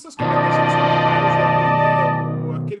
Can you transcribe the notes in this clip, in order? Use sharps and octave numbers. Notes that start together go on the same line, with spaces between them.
B2 D#3 F3 D5 D#5 A5